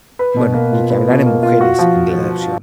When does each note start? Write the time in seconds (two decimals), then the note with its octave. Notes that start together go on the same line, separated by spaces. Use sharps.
0.19 B4
0.37 B2
0.54 A#3
0.73 F4
0.90 B4
1.08 B2
1.26 A#3
1.43 F4
1.61 F#4
1.79 F3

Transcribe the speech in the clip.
bueno, ni que hablar en mujeres en producción.